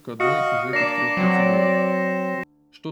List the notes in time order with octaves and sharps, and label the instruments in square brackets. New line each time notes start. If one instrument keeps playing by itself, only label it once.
[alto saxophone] F#4 [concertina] D#5 F5 [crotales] C#7
[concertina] A#3 D4 [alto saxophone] D5 [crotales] A#6 C7 E7
[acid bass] F#3 [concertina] C4